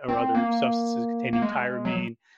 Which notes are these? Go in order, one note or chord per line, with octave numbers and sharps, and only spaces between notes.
C4
A#3
A#3
G#3
F#3